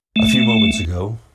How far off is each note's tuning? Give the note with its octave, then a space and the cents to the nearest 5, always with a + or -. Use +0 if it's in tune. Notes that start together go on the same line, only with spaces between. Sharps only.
A3 -5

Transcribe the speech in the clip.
A few moments ago,